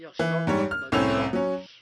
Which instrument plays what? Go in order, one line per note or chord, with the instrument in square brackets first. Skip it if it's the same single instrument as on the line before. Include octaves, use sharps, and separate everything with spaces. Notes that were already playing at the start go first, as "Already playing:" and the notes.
[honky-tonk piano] E3
G#2 G3 C#5
F6
C2 A2 C4 C#4 E6 F7
F#3 C#4